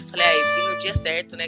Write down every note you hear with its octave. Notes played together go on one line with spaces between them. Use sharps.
D5